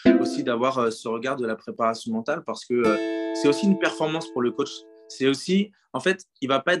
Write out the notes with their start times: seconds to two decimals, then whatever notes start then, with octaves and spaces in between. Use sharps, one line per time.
0.05 G#3 B3 C4 E4 F4
2.84 E4 A4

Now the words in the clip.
aussi d'avoir euh, ce regard de la préparation mentale parce que c'est aussi une performance pour le coach c'est aussi, en fait, il va pas être